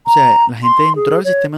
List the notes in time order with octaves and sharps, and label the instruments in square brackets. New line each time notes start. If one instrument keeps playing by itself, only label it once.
[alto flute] A#5
C6
G#4
C#5